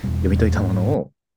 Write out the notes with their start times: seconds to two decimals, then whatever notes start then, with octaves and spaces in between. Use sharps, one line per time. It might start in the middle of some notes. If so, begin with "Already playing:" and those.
0.03 E2 B2 G3
0.53 G#2 A3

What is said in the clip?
読み解いたものを、